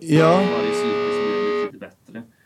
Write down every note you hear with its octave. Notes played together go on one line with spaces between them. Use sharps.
G#4 D5